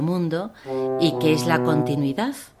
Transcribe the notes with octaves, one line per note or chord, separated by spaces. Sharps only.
C3
B2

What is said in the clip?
mundo y que es la continuidad